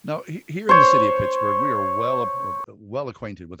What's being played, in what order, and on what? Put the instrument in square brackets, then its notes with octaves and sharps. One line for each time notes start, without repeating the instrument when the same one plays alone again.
[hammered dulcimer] C5 C#5